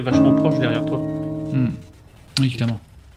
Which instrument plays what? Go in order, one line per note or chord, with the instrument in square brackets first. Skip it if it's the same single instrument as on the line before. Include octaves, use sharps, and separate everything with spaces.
[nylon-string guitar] A2 D#3 C#4 D4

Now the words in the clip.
vachement proche derrière toi. Hmm. Oui, clairement.